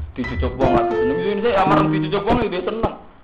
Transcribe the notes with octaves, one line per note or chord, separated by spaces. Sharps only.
B6
F4
A4
D#3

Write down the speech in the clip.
dicucuk wong lagi seneng. Ini saya amareng dicucuk wong ya seneng.